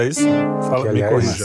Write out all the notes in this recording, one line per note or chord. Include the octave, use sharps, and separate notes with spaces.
D3 G#3 C4 D4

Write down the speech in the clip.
É isso? Fala, Que, me aliás, corrija.